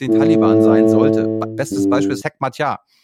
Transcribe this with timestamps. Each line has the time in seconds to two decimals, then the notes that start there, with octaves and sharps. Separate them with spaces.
0.08 A2
1.71 G2